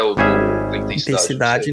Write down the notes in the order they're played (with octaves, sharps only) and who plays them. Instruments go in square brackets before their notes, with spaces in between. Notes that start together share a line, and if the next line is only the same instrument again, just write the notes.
[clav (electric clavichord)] G#1 G3 C#4 G#4 E5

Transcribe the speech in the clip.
o do, do intensidade? Intensidade,